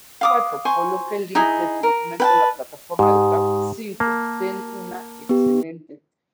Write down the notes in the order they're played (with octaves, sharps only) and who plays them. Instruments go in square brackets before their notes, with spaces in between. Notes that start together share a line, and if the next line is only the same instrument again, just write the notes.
[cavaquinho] F5 D6 D#6
C5 G#5 C#6
D#4 E4 G#4
A#4
B4 G5 A5
[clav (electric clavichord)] G#2 [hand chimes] G4 D#6
[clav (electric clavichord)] A#3 [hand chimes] A5
[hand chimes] B3 G4